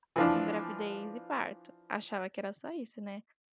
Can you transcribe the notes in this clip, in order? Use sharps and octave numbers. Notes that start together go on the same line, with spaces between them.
E3 F3 D4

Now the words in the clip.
com gravidez e parto. Achava que era só isso, né?